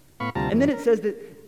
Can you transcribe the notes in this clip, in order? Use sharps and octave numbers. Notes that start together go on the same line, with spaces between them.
A2 B3 F5 B5 C#6
D2 C3 G3 F4 A5 A#5
F#2 E3
A#4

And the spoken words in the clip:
And then it says that